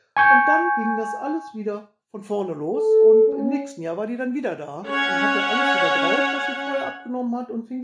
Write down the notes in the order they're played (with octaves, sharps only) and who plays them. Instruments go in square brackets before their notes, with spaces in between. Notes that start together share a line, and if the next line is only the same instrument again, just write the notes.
[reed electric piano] G#5 C#6 G6
[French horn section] A4
C#4
[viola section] C#4 C#5 F#5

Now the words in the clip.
Und dann ging das alles wieder von vorne los und im nächsten Jahr war die dann wieder da und hatte alles wieder drauf, was sie vorher abgenommen hat und fing